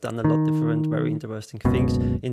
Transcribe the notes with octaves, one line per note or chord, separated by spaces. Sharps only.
D#3
F#1 C#2 B2